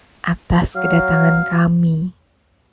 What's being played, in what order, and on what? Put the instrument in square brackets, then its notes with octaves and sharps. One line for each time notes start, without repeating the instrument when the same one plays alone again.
[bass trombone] F#3 [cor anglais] F5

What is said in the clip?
atas kedatangan kami.